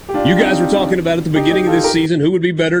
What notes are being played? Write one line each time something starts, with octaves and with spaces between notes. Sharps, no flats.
G4
D4 F4
C4 D#4
D#4 G4
D#4 G4
F4 A4
G4 A#4